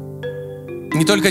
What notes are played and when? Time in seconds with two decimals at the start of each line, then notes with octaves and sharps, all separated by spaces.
0.23 B4
0.68 F4
0.92 D#4